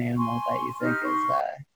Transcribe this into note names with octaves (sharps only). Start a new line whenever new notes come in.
G#5 C6 C#6
D#4 G4 F6
C6 C#6